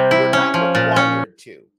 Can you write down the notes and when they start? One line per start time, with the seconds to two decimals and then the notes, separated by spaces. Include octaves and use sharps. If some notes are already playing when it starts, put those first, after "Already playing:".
Already playing: C3 G3
0.11 E4
0.33 C#4
0.54 F3
0.75 A#2
0.96 C#4